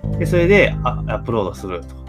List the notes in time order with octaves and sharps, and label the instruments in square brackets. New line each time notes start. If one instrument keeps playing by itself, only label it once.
[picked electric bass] G#1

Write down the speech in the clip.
で、それでアップロードすると。